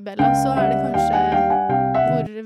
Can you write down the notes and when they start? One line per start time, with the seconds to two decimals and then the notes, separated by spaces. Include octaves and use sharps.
0.19 C#2 F5 G5
0.57 G3 E5 F#5
0.94 D#2 F5 G5
1.13 F#5 G#5
1.32 G3 F5 G5
1.50 F#5 G#5
1.69 C2 F5 G5
1.94 E5 F#5
2.07 D#3